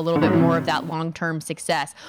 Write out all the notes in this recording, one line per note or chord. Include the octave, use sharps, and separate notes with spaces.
D3
G#2
F#3
E3
C3